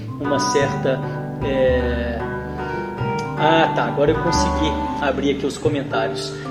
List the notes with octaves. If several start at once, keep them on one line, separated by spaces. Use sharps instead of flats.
B2 B3
G3
B2
G3
B2
B2
B2 A#4
G3 A#4
B2 D4
G3
B2 B3
D4
C#4
G3 D4
D4
G3